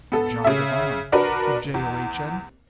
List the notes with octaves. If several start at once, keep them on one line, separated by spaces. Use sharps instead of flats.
B3 A4
C#3 E5
D4 F#4 A#4 B4
E2